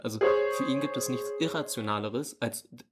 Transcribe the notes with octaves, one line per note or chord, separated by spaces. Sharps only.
G#4 C5 C#5